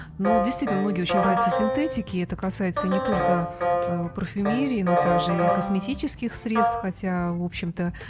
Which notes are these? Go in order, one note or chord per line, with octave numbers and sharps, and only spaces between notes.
F3
D3
F3
G3
A#3
A#3
C4
D4
C4
C4
D3
F3
F3
D3
F3
D3
F3
G3
F3
G3
A#3